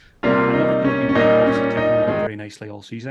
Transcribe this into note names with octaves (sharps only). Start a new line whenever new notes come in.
C3 G3 A#3 F4
D#4
C#4
C#4
A#2 G3 A#3 D#4
C#4
D#4
D#3 G#3